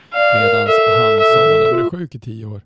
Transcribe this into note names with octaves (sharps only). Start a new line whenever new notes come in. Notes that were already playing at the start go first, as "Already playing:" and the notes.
D5 F5
A#4
A4 E5
E5
F4